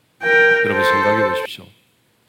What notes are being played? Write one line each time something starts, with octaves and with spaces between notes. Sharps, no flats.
A#4 G5
A4 C5